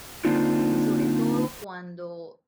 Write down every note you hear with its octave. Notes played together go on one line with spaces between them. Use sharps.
D3 A#3 C4 D4 D#4 F4